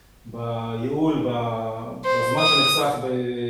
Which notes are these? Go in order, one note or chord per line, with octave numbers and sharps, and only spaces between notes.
C5
D#6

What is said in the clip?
בייעול, בזמן שנחסך